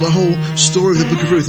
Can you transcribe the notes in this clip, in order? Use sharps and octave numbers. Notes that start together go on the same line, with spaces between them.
D#3
A#3 B3
F4 D5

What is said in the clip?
the whole story of the book of Ruth,